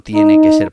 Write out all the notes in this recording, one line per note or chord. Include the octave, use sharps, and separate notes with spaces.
D#4